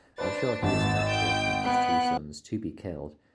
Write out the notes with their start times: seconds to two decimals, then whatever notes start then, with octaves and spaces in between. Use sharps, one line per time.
0.18 D4 B4 C5 A5 A6
0.62 G#1 E6 A6
1.08 G5
1.64 B3 F#6